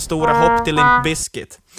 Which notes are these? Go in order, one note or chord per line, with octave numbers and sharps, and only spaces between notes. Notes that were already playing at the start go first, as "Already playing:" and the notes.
A#3
B3